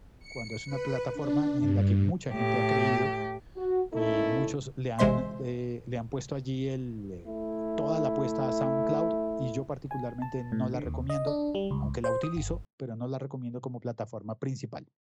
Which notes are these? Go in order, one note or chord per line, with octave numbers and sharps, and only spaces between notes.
C#7
B4
D4
G2
A2 G4
F#4
A3 A#3 C#4 D#4 E4 A4
A1 C3 G#3 C5 E5 C6
A3 E4
G#5
A5
A2
D3
D#2
D#5
D4
G3
C#2
C5
D#6
G1